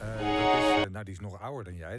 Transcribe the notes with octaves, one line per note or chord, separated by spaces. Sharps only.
D#4 G#4 C#5 F#5